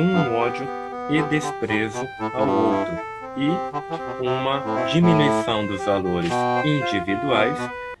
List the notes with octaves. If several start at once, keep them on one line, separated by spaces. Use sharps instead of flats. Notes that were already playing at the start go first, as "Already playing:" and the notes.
Already playing: F5
G2 B3
G4
B3
B3
D3 G4
D3 G4
A2 G4
B2 G5
A2 A4
A2
G2 B3
E4
A4
C4
G4
D3 G4
E3
C4
B2
C3 C4
C4
A2
B2 E4
A2 E4
E4
C5
G4
G4
B2 G5
C5
F4
F4
C3 B3
B2 B4